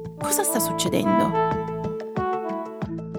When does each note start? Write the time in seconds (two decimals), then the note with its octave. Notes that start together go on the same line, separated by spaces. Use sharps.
0.20 D4
0.48 E4
1.04 E4
1.33 A4
2.17 F#4
2.45 E4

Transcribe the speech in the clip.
Cosa sta succedendo?